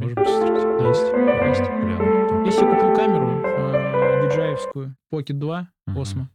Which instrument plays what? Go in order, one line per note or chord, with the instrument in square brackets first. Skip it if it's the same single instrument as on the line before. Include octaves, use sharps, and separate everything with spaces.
[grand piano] G4
[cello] A3 [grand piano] A4
[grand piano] F4
A4
A4
B4
[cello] B3 [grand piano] C5
[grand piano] D5
[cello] B3 [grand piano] C5
[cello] A3
[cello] G3 [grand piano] A4
[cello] A3
[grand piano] A4
[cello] B3 [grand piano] G4
[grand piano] A4
[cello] A3
F3
[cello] G3 [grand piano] C5
[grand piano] D5
B4
C5
C5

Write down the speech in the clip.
Можем посмотреть? Да, Есть? Ага, есть. гляну потом. Я себе купил камеру э, DJI-евскую Pocket 2 Мгм, Osmo.